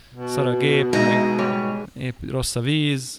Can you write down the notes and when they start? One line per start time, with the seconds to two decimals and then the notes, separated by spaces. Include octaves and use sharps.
0.14 B2
0.93 G#3 D#4 D#5 E5
1.38 G#2 G3 C#5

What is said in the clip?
szar a gép, meg épp rossz a víz.